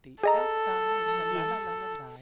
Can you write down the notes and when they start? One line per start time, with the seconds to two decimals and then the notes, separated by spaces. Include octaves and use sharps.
0.23 G#4 A4 D#5 A#5